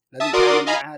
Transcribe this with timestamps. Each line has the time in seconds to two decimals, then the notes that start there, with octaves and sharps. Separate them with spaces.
0.20 E5 A5 D#6
0.33 F#4 A#4 D5 C6 D6 D#6
0.66 D#5 F5 G#5 A#5 B5